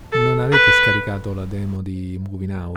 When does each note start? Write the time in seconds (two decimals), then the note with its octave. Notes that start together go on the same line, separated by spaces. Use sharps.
0.12 A4
0.52 B4